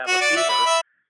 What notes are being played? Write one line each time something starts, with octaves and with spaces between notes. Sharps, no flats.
F#4
D5
E5
B5
E5